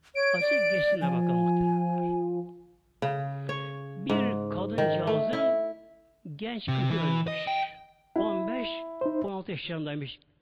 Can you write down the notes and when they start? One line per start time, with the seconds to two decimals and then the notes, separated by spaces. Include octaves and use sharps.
0.15 C#5 D7
0.41 D5
1.02 F3 G#5
3.02 C#3
3.49 C#5
4.09 G#2
4.78 D#3
5.07 A3
5.33 E4
6.68 C3
6.90 E3
7.28 D#5
7.47 G5
8.16 E4
9.01 D#4 C5